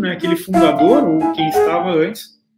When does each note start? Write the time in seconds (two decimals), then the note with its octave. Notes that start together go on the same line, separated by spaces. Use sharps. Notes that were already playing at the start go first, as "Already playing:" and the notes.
0.21 E4
0.54 E4 F5
0.67 E5
0.79 F5
0.88 E4
1.20 E4 G#5
1.38 G5
1.54 G#4 F#5
1.71 G5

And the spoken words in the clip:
né, aquele fundador ou quem estava antes,